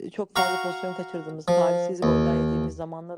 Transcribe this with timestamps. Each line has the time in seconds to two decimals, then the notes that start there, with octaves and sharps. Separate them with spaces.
0.36 F#4 F5 A#5 C#6
1.48 F3
2.03 D#2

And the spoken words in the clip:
çok fazla pozisyon kaçırdığımız, talihsiz goller yediğimiz zamanlar